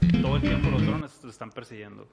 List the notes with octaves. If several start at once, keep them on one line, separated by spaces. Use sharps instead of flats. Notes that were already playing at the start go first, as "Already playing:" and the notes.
D2 F3
E3 G#3 A#3 B3
C2 C3
E1 C2 G3 D4
C2 C#3
G#2 D#3 E3